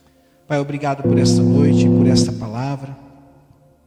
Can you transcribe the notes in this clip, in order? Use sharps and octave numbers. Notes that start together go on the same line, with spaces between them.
A2 F3 B3